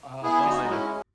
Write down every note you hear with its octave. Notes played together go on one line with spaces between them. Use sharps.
B3 E4 G#4
D#4 F#4
G#3
F#4
C#4 E4